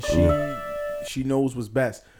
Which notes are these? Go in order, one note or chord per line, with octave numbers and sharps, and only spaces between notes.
D5
E5